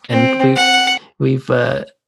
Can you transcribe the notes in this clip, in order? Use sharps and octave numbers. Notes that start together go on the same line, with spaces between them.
C4
F#5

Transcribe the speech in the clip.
And we we've uh